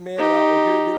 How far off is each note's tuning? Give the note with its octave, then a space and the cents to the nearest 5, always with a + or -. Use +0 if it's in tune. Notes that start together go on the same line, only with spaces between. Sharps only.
D#4 +0 G4 +0